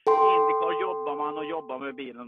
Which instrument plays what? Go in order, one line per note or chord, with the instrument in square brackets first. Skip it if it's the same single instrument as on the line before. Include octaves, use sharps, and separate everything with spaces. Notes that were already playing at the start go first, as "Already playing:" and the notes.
[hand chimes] A4 G5 C6